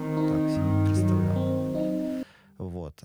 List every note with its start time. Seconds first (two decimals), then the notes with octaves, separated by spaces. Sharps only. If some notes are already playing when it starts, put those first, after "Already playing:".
Already playing: D#3 C4
0.17 D#4
0.56 G2
0.97 F#3
1.36 C4
1.75 D#4